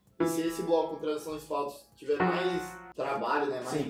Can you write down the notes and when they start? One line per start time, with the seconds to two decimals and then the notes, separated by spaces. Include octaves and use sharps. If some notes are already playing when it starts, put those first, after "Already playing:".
0.20 E3
2.20 F3 F#3 F#4